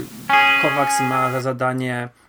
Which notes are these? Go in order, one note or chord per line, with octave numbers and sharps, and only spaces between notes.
C#4 G#4 G#5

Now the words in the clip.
Kovacs ma za zadanie